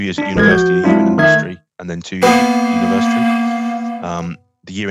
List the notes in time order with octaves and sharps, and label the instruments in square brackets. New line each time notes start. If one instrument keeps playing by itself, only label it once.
[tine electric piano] D4
A1 G#3 G#6
F3 F#4 G6
F#3 G#3 C4 D4 E4 F4
D#3 A3 E5 G#6
[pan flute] A#3 [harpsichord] B3